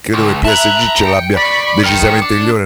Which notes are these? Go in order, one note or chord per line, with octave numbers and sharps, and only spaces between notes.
C#2
E5 A5 A#5 F#6
G5 C#7
D5 B5 C#6
A#4 G5 C#7
D4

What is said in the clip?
credo che il PSG ce l'abbia decisamente migliore,